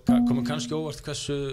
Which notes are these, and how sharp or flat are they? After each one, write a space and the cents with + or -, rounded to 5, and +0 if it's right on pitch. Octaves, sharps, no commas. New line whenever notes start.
B3 -40